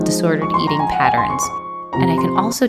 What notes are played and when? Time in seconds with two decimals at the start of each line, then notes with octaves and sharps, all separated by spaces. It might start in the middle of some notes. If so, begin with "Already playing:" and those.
Already playing: F3 G#3 D#4
0.42 C#6
0.54 C6
0.67 A#5
0.79 G#5
0.92 F#5
1.04 G#5
1.18 C6
1.30 C#6
1.43 C#6
1.92 C3 F3 C4 A#5
2.18 C6
2.36 C6